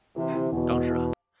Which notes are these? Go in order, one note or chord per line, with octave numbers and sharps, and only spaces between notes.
C3 E3
E3
E2 B2
E2
E3